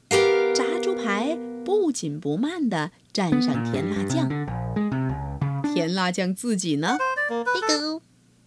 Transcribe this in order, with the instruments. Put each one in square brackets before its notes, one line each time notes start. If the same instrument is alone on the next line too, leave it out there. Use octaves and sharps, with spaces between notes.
[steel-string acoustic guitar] B3 G4 A#4 F5
[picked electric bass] B3
A#2
G2
G2
C3
D3
A#1
G#3
C3
C#2
C#3
D4
[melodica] F#5
C5
D5
A#3
B4
A4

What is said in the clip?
炸猪排不紧不慢地蘸上甜辣酱。甜辣酱自己呢，嘀咕，